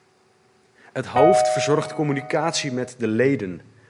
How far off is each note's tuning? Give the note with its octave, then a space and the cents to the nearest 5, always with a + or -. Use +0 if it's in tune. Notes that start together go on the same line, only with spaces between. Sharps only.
D#5 +0 F#5 +0